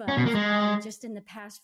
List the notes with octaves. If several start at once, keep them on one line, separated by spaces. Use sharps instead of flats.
C#4
B2
A#3
G#3